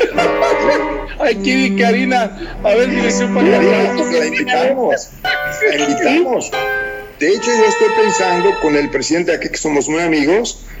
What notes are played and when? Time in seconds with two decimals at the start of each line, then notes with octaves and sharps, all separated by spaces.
0.14 D4 D#4 G#4 B4 C#5
1.26 G3
2.54 G3 B3
5.25 C5 D5 F#5
5.79 A4 F5
6.52 G#4 C5 G5
7.37 A4 A#4 A5 E6 A6